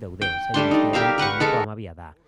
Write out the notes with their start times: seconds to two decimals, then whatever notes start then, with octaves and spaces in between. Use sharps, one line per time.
0.22 G5
0.54 G3 A3 D4 C6
0.71 D#4 D5
0.93 G4 A#4 E5 F5
1.18 A#4 B4 F#5 C#6
1.40 G#3 A4 A#4